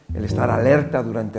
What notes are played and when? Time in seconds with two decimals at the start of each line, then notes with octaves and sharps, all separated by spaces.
0.09 E2
0.19 F#2
0.29 E2 G#2 D#3 F#3
0.64 F#3
0.74 E3